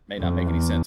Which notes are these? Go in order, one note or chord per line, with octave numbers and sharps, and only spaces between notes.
F2
E2